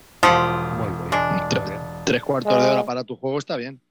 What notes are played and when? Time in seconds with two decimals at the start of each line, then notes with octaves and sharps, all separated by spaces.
0.23 E1 F3 F4 G4 F#5 D#6
1.12 G#3 D4
2.46 G#3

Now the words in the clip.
Muy bien, Tre- muy bien. Tres cuartos de hora para tu juego está bien.